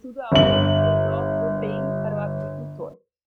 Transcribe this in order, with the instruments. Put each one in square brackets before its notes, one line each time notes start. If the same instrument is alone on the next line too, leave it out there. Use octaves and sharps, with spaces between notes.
[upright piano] G1 F#7